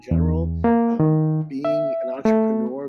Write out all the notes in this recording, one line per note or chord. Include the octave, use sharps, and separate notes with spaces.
E2
A#3
D#3
E5
A3